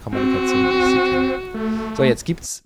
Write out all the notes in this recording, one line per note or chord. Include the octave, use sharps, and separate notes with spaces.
C4 F#4
A3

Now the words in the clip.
Kommunikation, wie ich sie kenne. So, jetzt gibt es